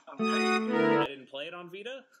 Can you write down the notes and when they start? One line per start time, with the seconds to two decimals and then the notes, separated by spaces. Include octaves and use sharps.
0.19 A3 F#4 D#6
0.69 D3 B3 E4 A#4